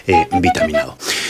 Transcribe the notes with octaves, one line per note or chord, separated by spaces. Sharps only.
G#5
G5
F#5
E5
E5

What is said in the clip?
vitaminado.